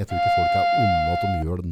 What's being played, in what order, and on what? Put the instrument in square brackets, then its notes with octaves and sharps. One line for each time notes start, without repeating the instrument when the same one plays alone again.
[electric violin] F5